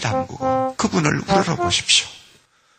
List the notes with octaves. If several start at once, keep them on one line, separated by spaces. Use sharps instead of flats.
C4
C4
G3
F4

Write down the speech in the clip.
담그고 그분을 우러러 보십시오.